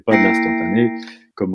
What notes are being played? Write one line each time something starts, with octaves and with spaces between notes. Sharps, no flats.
A#3 E4 G5 A#6 C7 D7